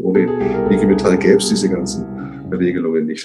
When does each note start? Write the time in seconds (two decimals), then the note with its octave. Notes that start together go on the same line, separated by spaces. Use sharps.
0.15 B2 A4
0.28 G#4
0.40 C2 G4
0.53 A#4
0.66 C2 A4
0.78 A4
0.91 C2 G#4
1.04 A4
1.17 C2 G4
1.42 B2 G#4
1.68 C2
1.93 C2
2.19 C#3
2.45 F#2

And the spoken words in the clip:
Ohne IG Metall gäbe es diese ganzen Regelungen nicht.